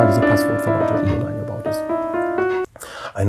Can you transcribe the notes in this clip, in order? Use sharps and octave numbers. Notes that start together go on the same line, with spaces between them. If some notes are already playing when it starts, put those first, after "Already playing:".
Already playing: C#4 D4 E4 F4
D4
E4
D#4
D4
D#4
E4
F4
F#4